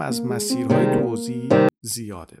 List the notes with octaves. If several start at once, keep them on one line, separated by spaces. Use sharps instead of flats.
A#3
G#3
C4
C3 D#3 G3 A#3
G#3
A#3
C3 D#3 G3